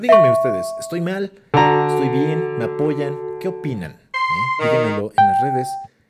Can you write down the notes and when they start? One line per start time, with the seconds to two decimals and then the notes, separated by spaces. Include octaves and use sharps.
0.09 E5 C#6
1.54 D3 F#4 A4 A#5
4.15 C6
4.59 D#3
5.18 G5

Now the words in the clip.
díganme ustedes, ¿estoy mal? ¿Estoy bien? ¿Me apoyan? ¿Qué opinan? ¿Eh? Díganmelo en las redes.